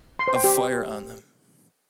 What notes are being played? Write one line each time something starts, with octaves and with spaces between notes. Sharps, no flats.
C6
C5
G5
G4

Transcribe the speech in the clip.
of fire on them.